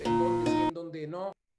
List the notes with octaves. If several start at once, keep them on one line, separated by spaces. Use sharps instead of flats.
A#2
D#4